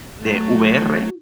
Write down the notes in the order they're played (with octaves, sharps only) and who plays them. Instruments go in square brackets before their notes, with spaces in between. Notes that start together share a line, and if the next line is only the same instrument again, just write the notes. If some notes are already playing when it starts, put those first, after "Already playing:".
[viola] F#3 A3